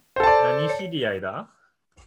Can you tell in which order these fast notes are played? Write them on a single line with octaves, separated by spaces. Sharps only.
C5 A4 A5 D5